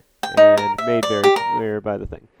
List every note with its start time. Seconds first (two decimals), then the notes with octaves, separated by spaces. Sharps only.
0.23 G5
0.37 D#4
0.57 A#4
0.78 E5
1.03 D5
1.24 G4
1.36 A#4